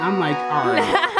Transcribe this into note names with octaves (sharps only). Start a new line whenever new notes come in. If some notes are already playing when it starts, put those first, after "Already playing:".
Already playing: B3 F#4 A#5
G#5
F#5
E5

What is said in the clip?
I'm like, all right.